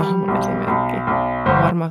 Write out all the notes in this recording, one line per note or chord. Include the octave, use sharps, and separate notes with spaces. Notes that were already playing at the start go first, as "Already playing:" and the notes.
Already playing: G3
B1
B1
B1
G1 C5